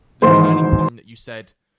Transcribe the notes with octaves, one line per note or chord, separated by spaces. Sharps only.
G#1 G#2 E3 G#3 C5 C6